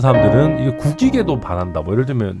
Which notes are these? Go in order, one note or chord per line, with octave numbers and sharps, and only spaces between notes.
C#5
C2 C3 G3 C#4 D#4 D#5
C2 C3 G3 C#4